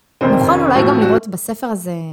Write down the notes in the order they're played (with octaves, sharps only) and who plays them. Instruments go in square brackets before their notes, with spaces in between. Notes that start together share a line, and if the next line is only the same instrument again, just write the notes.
[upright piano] F1 F2 D#3 C4
C#4
A1 A2 F3 F#4
F#4